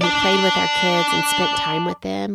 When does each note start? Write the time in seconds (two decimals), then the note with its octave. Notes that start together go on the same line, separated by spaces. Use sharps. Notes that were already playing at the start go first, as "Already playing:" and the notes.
0.01 D5 A5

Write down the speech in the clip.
he played with our kids and spent time with them,